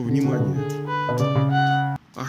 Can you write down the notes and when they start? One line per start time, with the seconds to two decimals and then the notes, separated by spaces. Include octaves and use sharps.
0.09 D3
0.24 D3 F#4
0.33 B2
0.40 C#3
0.56 D3 G#4
0.87 B4
1.09 B2
1.19 C#3 D5
1.35 C#3
1.52 F#5